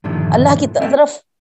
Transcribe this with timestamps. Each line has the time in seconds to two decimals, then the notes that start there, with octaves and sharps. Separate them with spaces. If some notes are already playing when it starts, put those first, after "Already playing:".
0.04 G2 A#2 D3 D#3 F3 E4
0.79 C4 C#4 A4 C#5 E5 G5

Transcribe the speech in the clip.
اللہ کی طرف،